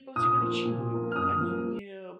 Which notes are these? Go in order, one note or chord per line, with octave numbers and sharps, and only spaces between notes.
A#2 D#6
F3 A#3
A#2
F3 A#3
F6
F#2 D#6
F3 A#3